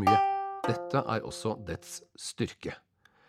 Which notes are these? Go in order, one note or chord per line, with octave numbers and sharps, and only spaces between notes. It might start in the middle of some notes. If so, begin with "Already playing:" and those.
G4
F3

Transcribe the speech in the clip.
mye. Dette er også dets styrke.